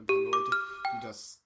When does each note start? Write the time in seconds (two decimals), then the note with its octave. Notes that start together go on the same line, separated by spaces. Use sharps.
0.09 G4
0.33 D6
0.52 F6
0.85 G5